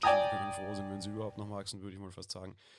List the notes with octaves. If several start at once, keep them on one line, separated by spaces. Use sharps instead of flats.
D5 G5 G#5 A#5 D#6